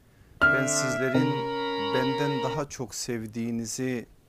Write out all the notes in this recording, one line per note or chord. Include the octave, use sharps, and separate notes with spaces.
D3 C4 D4 E5 F6
C3 C#4 A#4 A#5 B5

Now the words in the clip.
Ben sizlerin benden daha çok sevdiğinizi